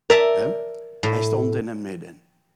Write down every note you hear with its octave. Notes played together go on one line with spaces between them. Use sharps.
A#4 D5 E5 A5
A2